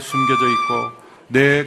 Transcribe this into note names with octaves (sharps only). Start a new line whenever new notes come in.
D6